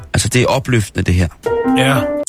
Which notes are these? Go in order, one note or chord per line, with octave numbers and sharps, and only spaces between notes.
A#4
C4
D4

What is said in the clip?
Altså det er opløftende, det her. Ja,